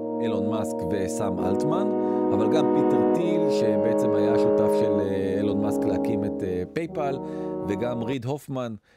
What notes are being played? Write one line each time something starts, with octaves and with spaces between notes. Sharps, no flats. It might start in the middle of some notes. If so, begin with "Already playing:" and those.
Already playing: A#2 A#3 D#4 A#4 C#5
A#2 G#3 B3 D#4 F#4
D#3 G#3 D#4 G#4 C#5
E2 D#3 G#3 C#4
D#2 D#3 F#3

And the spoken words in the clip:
אילון מאסק וסאם אלטמן אבל גם פיטר טיל שבעצם היה שותף של אה, אילון מאסק להקים את אה, PayPal וגם ריד הופמן